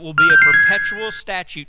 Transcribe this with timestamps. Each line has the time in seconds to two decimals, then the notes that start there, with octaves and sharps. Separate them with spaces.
0.18 F6
0.30 G6
0.42 C7
0.54 G#6